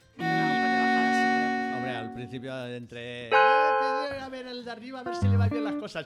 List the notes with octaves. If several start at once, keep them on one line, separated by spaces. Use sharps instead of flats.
A#3 C#4 F#4
A4 C5 G#5 C6 F#6
F4
G2
D4